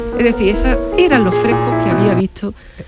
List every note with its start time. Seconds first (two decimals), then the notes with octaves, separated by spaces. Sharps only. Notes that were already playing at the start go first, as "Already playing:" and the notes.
Already playing: A#3
0.12 B3
0.32 A#4
0.53 E4
0.72 C#5
0.92 G#4
1.12 A#2
1.32 G#4
1.51 A#2
1.72 E4
1.91 B2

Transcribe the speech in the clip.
Es decir, esos eran los frescos que había visto